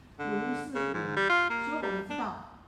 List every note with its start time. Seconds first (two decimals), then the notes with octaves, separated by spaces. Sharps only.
0.19 D3
0.75 C#3
0.94 G#2
1.16 G3
1.30 F4
1.50 A#3
1.82 G3
2.10 D4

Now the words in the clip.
如是缘。所以我们知道